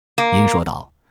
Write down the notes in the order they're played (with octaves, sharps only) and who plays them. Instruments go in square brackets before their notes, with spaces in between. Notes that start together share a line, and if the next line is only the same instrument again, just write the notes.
[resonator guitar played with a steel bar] A#3